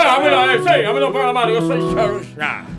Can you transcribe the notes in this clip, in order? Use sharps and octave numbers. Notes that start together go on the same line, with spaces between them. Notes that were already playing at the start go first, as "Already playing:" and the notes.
B2 F#4
D3
D3
F#4
E3 G#4
F#4
G#4
E3 F#4
E3 E4
E3 F#4
C#3
B2